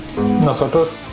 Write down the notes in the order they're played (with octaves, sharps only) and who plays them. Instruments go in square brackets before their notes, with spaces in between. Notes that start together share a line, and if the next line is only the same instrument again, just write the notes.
[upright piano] G#2 [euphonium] B3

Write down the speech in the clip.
nosotros,